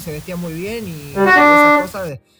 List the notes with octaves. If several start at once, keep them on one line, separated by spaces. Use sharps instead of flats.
G3
F#4
D4